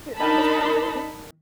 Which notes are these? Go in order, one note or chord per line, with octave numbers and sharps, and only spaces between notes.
D4 D#4 A#4 A5 B5